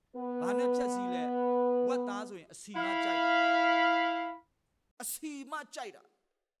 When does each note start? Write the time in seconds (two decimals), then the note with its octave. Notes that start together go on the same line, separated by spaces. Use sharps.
0.16 B3 B4
2.76 E4 F5 B5